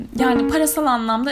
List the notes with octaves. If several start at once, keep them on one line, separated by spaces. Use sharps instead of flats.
C#4 A#4
C#4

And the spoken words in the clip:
yani parasal anlamda